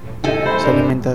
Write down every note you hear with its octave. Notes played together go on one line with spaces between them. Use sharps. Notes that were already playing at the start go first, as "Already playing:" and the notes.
E4 G4 A4 D#5 G#5
C5 B5
D4 A#4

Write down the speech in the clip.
se alimenta